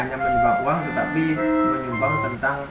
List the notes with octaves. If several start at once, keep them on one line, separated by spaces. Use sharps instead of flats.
F5
E3 F3 B3 D4
D#4 C5 E5
A2 C6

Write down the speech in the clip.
hanya menyumbang uang tetapi menyumbang tentang